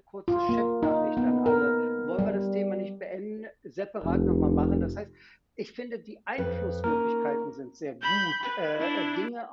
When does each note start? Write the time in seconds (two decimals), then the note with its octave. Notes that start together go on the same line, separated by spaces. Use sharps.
0.28 F4
0.49 A#3
0.83 D#4
1.17 B3
1.46 A#4
2.19 G3
4.04 F1
6.38 F2 B4
6.84 A#3 C#4 D#4 A#4
8.02 B5 G6
8.43 B4
8.78 D4 E4